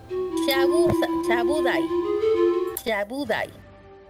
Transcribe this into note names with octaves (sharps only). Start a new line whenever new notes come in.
F#4
E4
F4
F4
E4
E4
F4
F4
F4
E4
F4
G#4
A4
F4
F#4